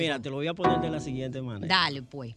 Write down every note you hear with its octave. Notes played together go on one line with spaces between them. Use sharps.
D#2 B2 F#4 B4